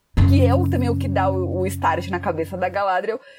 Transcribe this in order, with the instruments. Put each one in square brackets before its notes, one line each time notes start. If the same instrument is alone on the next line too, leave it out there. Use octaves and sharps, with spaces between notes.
[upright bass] F#2 C#3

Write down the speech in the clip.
que é também o que dá o, o start na cabeça da Galadriel,